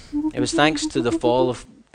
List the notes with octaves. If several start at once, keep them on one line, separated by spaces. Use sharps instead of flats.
D4
D#4
D4
E4
D#4
D4
D#4
E4
E4
E4
F4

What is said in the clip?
It was thanks to the fall of